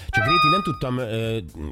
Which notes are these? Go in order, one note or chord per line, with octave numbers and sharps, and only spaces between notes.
G5
E5
D#6